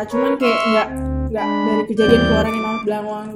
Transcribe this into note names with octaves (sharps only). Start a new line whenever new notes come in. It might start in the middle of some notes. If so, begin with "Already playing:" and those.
A#4 B4 C#5
E5 C6 C#6 E6 F6
D2 C4
G#3 D4 B5
D#2 E3 G3 C4 D5 G6
D6